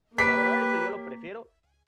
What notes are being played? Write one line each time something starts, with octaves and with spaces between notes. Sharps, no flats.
A#3 G4 B4 C#5 B6